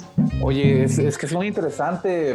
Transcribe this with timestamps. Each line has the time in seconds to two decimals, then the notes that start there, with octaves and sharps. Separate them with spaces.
0.18 D#3 G3 A3 B3
0.30 D1 C2
0.63 A2 D3 A3 B3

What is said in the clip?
Oye, es, que es muy interesante.